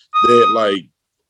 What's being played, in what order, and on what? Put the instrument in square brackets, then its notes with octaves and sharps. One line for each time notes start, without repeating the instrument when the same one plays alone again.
[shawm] D#6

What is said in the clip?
that like